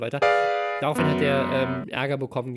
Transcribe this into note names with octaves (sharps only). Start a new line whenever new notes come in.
G#4 B4 D5 F5
F#2 B3